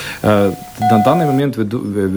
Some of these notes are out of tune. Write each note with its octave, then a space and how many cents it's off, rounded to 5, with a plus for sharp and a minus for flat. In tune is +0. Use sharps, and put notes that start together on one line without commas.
F#5 -30
F#5 -20